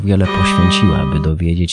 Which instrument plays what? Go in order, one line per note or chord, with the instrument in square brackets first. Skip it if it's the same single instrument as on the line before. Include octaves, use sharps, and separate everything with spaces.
[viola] G3 D#5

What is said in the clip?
wiele poświęciła, by dowiedzieć